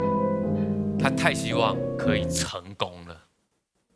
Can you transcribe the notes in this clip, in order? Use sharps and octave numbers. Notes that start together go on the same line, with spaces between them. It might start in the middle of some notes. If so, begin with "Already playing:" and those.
Already playing: G2 E3 G#3 C4 B4
C5
G2 D#3 G#3
C3 E3 A3 C4
C3 F3 A#3 D4 C#5
D5
C#5
C#5
E2 C#3 F3 C5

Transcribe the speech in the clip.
他太希望可以成功了，